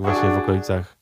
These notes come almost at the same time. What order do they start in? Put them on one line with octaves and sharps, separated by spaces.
F#4 G#4 D4